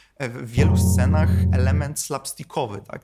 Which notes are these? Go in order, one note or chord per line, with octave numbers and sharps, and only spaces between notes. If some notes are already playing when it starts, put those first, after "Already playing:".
F2 A2 C3 F#3